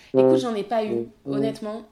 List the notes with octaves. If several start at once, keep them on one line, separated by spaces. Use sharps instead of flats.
C3
A#2
C#3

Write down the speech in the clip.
Écoute, j'en ai pas eu, honnêtement.